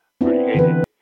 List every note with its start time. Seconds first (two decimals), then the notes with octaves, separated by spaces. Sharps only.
0.21 B3 C4 D4 E4
0.55 D3 E3 B4